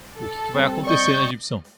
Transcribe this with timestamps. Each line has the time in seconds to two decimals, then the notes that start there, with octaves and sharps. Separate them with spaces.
0.18 A4
0.55 G3 C4
0.87 D5 D#5 C#6 G6